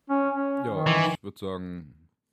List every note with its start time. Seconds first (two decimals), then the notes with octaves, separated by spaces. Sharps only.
0.10 C#4
0.36 C#4
0.68 D#3
0.87 E3